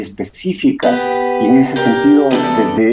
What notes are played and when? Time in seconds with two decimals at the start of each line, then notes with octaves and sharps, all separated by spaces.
0.82 B3 G4
1.76 G4 A#4 D5
2.31 E2 D4 A4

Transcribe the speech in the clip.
específicas. Y en ese sentido, desde